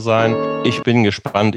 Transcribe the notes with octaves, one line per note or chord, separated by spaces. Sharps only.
D#3 A#3 C#4 A4 C#5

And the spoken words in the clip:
sein. Ich bin gespannt.